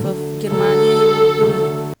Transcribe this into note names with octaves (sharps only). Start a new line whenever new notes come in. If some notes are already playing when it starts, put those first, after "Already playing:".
Already playing: D3 F#3 A3
D3 F#3 A3 A4
D3 F#3 A3